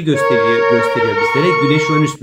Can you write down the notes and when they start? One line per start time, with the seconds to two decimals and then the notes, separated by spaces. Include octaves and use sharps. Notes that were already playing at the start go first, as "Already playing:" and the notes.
0.14 A#4 C#5
1.17 C#6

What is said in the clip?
gösteriyor, gösteriyor bizlere. Güneş Uranüs